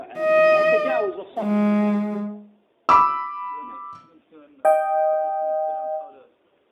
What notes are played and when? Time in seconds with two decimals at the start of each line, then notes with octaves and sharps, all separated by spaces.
0.19 D#5
1.41 G#3
2.89 B5 D6 E6
4.65 D#5 G5